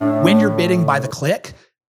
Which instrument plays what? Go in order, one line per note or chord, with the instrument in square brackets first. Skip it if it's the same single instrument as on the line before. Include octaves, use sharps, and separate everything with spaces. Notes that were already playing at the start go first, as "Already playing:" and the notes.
Already playing: [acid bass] A2 [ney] D4